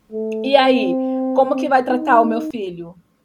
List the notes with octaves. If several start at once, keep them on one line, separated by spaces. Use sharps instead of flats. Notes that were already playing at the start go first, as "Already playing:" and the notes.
A3
C4
D#4